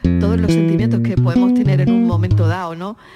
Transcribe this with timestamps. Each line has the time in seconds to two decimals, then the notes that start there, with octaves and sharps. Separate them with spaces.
0.04 F2
0.48 E3
0.79 A#2
1.17 B2
1.36 B3
1.65 C#3
1.87 A#3
2.12 G#2
2.31 G#2